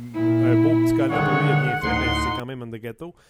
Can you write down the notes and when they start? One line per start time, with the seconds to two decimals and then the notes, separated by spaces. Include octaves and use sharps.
0.14 A#2 E4
1.10 G2 D3 D#3 G#3 C#5 F#5
1.83 D2 A2 D#4 C6